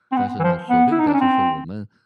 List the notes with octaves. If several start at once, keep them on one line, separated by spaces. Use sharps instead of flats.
C4
B3
E3
F3
B3
E4
D#4
D4
C#4
C4